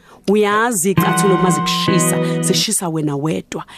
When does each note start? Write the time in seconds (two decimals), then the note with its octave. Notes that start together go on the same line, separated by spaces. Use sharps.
0.98 E3 F3 G3 A#4 F#5 C6
1.88 E3 F#3 B3 B4 D#5